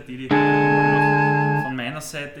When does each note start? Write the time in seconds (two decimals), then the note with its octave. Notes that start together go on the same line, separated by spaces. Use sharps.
0.31 D3 G#3 D4 G#5 A5 G#6